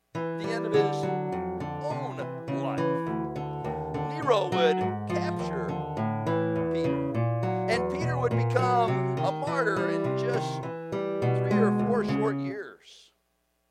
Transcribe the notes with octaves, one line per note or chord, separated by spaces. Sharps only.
E3
G3
D3
F#3
F2
D3
C3
E3
C#3
E3
D2
D3
D#2
D3
D3
F#3
G#2
F3
D#2
D3
A2
E3
E2
C#3
A#2
F#3
E2
B2
A#2
F#3
C3
D#3
E3
G3
C3
D#3
E3
G3
B2
G#3
D2
C#3